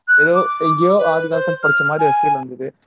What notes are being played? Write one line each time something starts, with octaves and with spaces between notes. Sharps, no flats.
F#6
D6
B4
C5
F6
G#5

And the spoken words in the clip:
ஏதோ எங்கேயோ ஆதி காலத்தில் படிச்ச மாதிரி ஒரு ஃபீல் வந்தது.